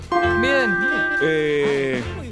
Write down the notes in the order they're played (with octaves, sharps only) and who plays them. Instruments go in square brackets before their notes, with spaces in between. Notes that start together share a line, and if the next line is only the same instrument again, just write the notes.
[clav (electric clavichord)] F4 [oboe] G4 [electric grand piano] C6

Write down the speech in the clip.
Bien. Eh,